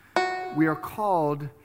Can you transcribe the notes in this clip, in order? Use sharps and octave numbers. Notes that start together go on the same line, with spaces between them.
F#4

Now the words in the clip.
We are called